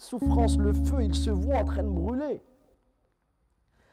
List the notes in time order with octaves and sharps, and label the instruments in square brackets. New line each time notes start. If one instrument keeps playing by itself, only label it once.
[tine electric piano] D2 C#4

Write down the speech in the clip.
souffrance, le feu, il se voit en train de brûler.